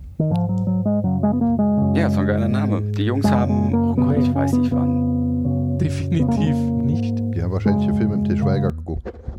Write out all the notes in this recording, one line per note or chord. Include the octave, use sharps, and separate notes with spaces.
D#3
G#2 F3
F#3
F#3
G#3
F#2 C#3 F#3
G#3
B3
A#3
G#3
F#2 C#3
G#2
F#2 C#3 G#3
G#3
A#3
F#2 C#3 B3
B3
C#4
B3
F2 C#3 B3
F#2 C#3
F2 C#3 B3
A#3
G#3
A#3
G#2
F#2 C#3 G#3
F#2 C#3